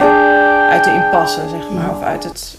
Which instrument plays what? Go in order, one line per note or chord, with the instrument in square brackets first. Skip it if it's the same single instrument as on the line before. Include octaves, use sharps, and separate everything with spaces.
[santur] D4 G#4 [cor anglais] G5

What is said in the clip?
ja, uit de impasse, zeg maar, Ja. of uit het,